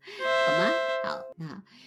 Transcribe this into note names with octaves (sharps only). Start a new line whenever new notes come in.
C5 E5